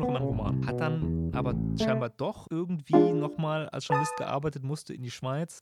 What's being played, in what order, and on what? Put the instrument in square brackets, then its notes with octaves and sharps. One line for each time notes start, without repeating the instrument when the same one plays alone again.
[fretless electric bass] B3
C#3
G1
C2
B2
E2
C#2
A1
A3
[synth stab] G#3 D4 F4
B4 A5 D#6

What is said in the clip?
noch meinen Roman. Hat dann aber scheinbar doch irgendwie nochmal als Journalist gearbeitet musste in die Schweiz.